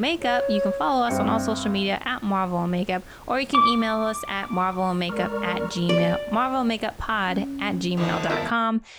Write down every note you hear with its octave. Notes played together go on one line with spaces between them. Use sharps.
C#5
G2 C4 E5 G5 C#7
D6
G#3 A#4 D5 A#5 C#6 F6
D5
C#4
D3 D#3 F3 D#5 D#6
B3 A4 A#4 E5